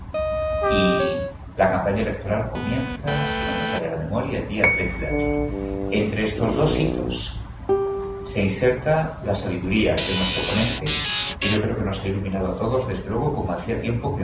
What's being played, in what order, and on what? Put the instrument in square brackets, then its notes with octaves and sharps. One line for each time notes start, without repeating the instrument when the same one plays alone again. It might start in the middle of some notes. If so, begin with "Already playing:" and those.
[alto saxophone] D#5
[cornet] G4
[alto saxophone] C#5
[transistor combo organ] B3
A3 B4 G5
[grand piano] C#7
[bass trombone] D3
G2
B1
[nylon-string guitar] G4
[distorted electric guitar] E2 B4
D3
F#3 G#4
A3 C#5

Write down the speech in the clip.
Y la campaña electoral comienza, si no me falla la memoria, el día 13 de abril. Entre estos dos hitos se inserta la sabiduría de nuestro ponente, que yo creo que nos ha iluminado a todos, desde luego, como hacía tiempo que